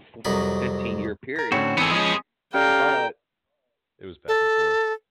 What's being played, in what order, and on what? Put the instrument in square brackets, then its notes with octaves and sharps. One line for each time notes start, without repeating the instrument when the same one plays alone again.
[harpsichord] C2 F2 F#3 D#4 A#4 B5
[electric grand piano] A#4 A#6
[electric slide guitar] A2 C4 F#4 [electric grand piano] D3 C#4 C#5
[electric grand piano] G#1 C#7 D#7 [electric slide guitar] E3 C4 A4 [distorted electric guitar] B3 G#4
[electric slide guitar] F3 G#3 C#4 [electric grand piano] D#5
[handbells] C#4 G4 D5 [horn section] A4 A#5 [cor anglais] F5 [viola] G5
[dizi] A4